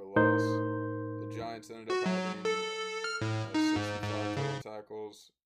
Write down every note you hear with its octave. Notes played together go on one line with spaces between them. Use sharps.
A2 D#4 A#4 C5 C6 G6
F#4
F#3
A4
F6
A2
D#4
G#2
G#2
C#3